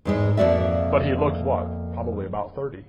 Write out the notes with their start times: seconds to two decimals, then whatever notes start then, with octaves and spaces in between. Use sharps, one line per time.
0.05 E2 G#2 G#3
0.37 F2 A#3 F#4 D5 E5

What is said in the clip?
But he looked what? Probably about 30.